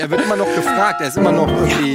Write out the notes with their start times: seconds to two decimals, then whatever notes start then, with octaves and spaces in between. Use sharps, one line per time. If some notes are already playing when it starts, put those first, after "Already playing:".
0.13 B4
0.43 F4 G#5
0.66 F5 G#5 E6 F6 A#6
1.17 D3 G3 G#3 A#4 D5
1.44 D1 D#2 A3 F4 G7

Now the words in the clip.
Er wird immer noch gefragt. Er ist immer noch irgendwie.